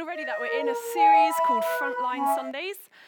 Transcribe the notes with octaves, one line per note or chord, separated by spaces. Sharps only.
D#5
D#5
A#4
A#4
A#4
G#5
E5
B5
E5
B4
B5
B5
C#4
E5